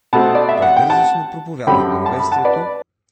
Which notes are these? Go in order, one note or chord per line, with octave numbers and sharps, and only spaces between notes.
B2 A3 C4 F#5 A5
D5
E5
F#5
G5
F#5 A5
F#2 D3 G3 C4 G5 B5
A5
B5
F#5 A5
B4 D5